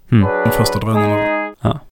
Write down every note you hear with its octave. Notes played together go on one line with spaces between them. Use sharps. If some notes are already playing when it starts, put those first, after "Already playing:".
F#3 D4 G#4 B4
G#3 D#4 G#4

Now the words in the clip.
Mm. De första drönarna. Ja.